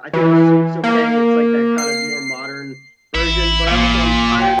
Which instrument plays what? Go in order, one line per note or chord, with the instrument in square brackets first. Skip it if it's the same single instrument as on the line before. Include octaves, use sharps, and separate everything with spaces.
[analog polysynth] E3
A#3
C7
[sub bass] A1 [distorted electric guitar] E4
[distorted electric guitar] A#2 [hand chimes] A#3 F5
[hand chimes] G5